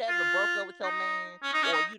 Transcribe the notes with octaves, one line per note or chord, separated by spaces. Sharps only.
F4
D#4
C#4
D#4
C#4
D#4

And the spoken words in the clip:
ever broke up with your man or you